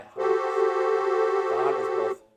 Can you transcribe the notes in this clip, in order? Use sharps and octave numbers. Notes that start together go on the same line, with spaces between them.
F#4 G4 A4 C5